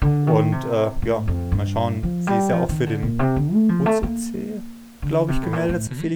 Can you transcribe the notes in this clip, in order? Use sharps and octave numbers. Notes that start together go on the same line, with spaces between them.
D3
D#3
C3
A2
F2
G2
F3
G3
F3
D#3
D3
A#2
C3
D3
A3
F3
A3
A#3
D3
C3
A2
A#2
A2